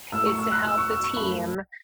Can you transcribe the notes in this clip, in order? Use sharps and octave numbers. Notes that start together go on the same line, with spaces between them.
A2 A3 E6
C#6
E6
F#6
E6
C#6
E6
C#6
F#2 F#3 A3 B5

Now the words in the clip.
is to help the team